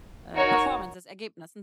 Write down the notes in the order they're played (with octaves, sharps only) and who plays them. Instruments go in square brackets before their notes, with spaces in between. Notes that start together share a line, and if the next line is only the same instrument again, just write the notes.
[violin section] D#4 F#4 A#4 C#5